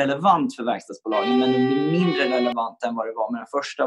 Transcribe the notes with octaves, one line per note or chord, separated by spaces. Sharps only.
G4
F#4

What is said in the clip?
relevant för verkstadsbolagen men den blir mindre relevant än vad det var med den första